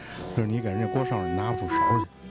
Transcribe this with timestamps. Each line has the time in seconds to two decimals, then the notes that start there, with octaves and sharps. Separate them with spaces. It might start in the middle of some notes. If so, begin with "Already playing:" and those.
0.18 F#2
0.54 F#4
1.71 D#2 E4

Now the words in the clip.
就是你给人家过生日，你拿不出手去。